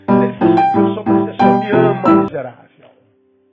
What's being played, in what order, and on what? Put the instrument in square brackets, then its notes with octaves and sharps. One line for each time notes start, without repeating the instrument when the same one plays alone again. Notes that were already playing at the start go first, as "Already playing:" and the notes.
[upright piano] B2 G3
A2 F3
G5
A2 G3
A2 G3
B2 G3 G5
C3 F3
A2 E3 G3 E6